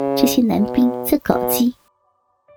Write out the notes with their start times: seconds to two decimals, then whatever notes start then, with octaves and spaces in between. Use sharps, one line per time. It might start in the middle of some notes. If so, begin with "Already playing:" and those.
Already playing: C#3
0.57 B2
1.31 B2